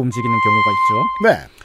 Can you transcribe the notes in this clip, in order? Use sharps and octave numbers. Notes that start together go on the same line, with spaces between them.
C6